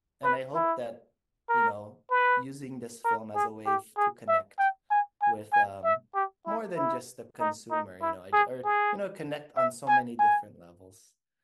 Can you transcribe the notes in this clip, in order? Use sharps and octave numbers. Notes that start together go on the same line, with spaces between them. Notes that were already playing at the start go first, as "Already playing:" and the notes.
B4
E4
A#4
B4
A#4
G#4
G4
G#4
E5
G5
G#5
G#5
G#5
E5
G4
E4
E4
D#4
D#4
E4
G#4
G#4
E5
G#5
G#5